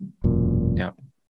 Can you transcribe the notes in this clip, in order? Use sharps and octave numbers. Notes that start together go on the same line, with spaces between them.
E1 F#2 A#2